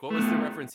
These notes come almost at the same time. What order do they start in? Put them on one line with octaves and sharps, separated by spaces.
A3 B3 A2